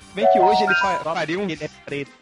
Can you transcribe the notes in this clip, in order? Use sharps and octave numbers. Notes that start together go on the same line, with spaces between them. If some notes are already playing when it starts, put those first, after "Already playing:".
C#5 E5 F#5
D#5 F#5 A#5
F6 G6 D#7 F7
B5